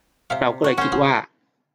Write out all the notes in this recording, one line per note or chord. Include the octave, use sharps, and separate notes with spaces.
C3 C5 E5 F5
F#4
C#4 C5 F#5
F#4 G#4